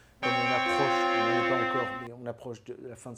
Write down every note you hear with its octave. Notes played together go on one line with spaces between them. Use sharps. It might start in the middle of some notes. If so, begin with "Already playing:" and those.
C4 C#5 G5
F4